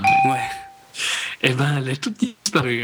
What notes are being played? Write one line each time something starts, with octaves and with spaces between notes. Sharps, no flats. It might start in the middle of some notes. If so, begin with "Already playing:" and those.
G5 D#7